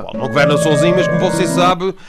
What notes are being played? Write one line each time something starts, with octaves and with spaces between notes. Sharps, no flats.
A3 C#5
E3 D5
C#5
C#3 D#5
D5
C#3 C#5
C5
G#3 B4
A#4
E3 E4
C4